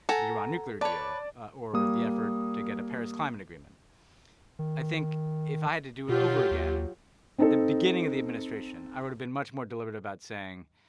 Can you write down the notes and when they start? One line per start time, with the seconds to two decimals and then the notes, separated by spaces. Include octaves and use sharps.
0.09 A4 F#5 G#5 A#5
0.81 B4 C#5 D5 A5
1.73 G3 A#3 D#6
4.59 D#3
6.09 B2 F#3 F4 G4
6.51 D#2
7.38 C4 D#4 A4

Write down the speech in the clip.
the Iran nuclear deal uh, or the effort to get a Paris climate agreement. I think if I had to do it over again, at the beginning of the administration, I would have been much more deliberate about saying,